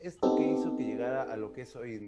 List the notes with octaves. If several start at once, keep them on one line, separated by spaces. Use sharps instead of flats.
B3 C4 D#4 G4 A4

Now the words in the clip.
esto que hizo que llegara a lo que es hoy en